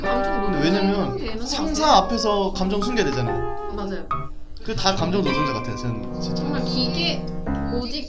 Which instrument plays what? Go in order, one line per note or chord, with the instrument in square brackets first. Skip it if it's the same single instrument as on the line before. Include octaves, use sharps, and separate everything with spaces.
[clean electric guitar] G3 G4 [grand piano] D5
[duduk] C#5
C4
[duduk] G#4 [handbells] D#6
[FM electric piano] F4 G4 A5
[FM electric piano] D2 E5 C#6 [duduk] C3 [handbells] D#6
[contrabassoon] B2 [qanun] C5 B5 D6 [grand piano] C6 D7
[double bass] D#3 F3
[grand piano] C#2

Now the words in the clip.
감정 근데 노동자는 왜냐면 거 상사 같아요. 앞에서 감정 숨겨야 되잖아요. 맞아요. 그다 감정 노동자 같아요. 저는 진짜. 정말 기계 오직